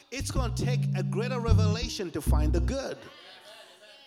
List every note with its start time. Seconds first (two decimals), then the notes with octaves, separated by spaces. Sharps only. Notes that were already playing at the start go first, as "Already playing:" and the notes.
0.20 G2
0.35 B1
0.60 C#3 G3
1.48 G2 E3
1.82 D#4
2.27 B1 G2